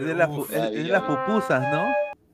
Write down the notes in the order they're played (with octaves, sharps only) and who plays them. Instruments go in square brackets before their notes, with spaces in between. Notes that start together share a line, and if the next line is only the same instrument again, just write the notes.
[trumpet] C4
[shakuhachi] D5 [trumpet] G#5